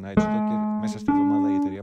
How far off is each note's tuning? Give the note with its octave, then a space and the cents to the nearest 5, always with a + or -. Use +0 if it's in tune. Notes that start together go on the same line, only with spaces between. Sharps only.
G#3 +40
D4 -35